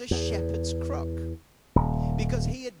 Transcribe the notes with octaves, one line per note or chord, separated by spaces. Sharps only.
E2
D#1